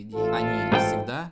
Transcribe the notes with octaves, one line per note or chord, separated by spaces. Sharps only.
A1 F4 A4
G#2 G#4 G5